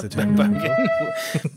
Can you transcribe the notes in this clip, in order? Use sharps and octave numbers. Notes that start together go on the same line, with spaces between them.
G#3
E5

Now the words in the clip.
the term you're looking Bogan.